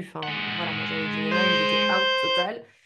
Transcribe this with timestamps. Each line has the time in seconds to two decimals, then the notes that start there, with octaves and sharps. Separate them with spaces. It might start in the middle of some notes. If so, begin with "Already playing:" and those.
0.23 G#3 F#5
1.32 C5 G6